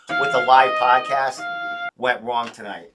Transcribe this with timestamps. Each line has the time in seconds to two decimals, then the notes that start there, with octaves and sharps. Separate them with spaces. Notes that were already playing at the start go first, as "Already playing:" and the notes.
0.10 F5
0.54 D#5
1.40 F5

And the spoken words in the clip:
with a live podcast went wrong tonight.